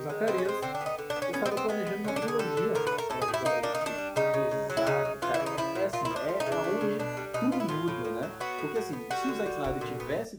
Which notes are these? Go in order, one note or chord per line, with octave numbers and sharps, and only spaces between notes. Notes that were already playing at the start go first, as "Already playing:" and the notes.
Already playing: D#3
G#3
B3 C4
C#4
G#3 C4
D3 C4
D4
B3
D#4
D3
D4
B3
C#4
B3 C#4
C4
B3
C4
G#3 B3
B3
D3 C#4
D4
D3
G#4
G3 A4
D3
A2 A#4
B4
A3
A#4
A2 A4
G#4
A2
E4
A#3 D#4
D#3 D4
D#4
D#3 D4
G3
C#3 D#4
C#3
C#3
F#3
E4
C#3 D#4
C#3
E3 F4
E4
C#3
D#4
F3 E4
A#2
A#2 F4
E4
F3
D4
A3 F4
D#4
C#3
D4
A3
C#3
B2 D4
G3
B2 D#4
B3 F4
E4
A2 F4
A2
A2
F#3
B3 F#4
A2
A2
B3
G3 F#4
D3
G3
D3
A#2
B3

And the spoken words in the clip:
Zacarias estava planejando uma trilogia para a Liga da Justiça. Exato, cara, é, é assim, é, é onde tudo muda, né? Porque assim, se o Zack Snyder tivesse